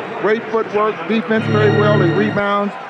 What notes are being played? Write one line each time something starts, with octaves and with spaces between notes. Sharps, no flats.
A2 D3 F6 A#6